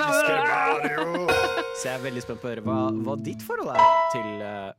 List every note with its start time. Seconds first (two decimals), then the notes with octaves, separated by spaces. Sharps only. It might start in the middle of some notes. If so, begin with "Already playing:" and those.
0.09 D#5
0.25 A#4
0.50 F#5
0.65 A#4
0.77 F#5
1.29 A#4 C5 F#5 D#7
2.65 A2
3.75 E5 B5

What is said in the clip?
Mario! Så jeg er veldig spent på å høre hva, hva ditt forhold er til eh,